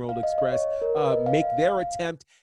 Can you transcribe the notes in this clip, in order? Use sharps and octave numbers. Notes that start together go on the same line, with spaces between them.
F5
D#5
D#5
C#5
A#4
B4
D#5
F5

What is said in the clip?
Roll Express, uh, make their attempt